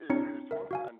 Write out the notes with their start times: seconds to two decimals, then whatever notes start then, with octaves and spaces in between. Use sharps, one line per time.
0.10 C4 D4 E4 C#5 A#5 C#7
0.51 A#4 E5
0.71 F#4 F5 G#5